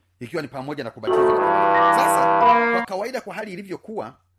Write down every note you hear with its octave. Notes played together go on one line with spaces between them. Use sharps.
A#1 D#3 A3 F#4
G2 E3
D6 A#6
A#3 F5 B5